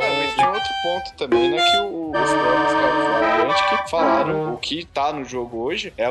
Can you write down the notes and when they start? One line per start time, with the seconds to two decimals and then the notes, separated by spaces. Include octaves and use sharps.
0.01 A4
0.39 G#5 D6
0.54 G5
1.32 F4 G#5
1.57 F5
2.14 D3 D#4 D5 G6
3.21 E4 A4 D#5 E5 G5
3.49 D5 G5 B5 C#6 D6
3.97 F3 A3 C4 C#4 E4
4.21 D#3